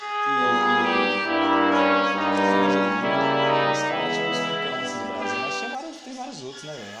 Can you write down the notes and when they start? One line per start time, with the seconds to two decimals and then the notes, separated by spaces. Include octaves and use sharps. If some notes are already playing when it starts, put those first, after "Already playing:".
Already playing: G#4
0.37 A#2 G3 B3
0.81 G4
1.25 G2 G3 A#3 E4
1.69 C#4
2.13 G2 G3 A#3 D#4
2.56 C#4
3.00 C#3 G3 A#3 E4
3.44 D#4
3.87 E2 C#3 G#3 B3 E4
4.75 G2 G3 B3
5.19 G4